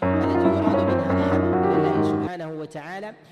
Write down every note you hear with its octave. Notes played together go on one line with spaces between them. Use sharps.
F#2 C#4
D#4
F#2 D#4
F4
G2 E4
D#4
G2
C#4
F#2 C4
C#4
F#2 C#4
D4
F#2 D#4
F4
F#2 F#4
G4
D#3 F#4
G4
G#2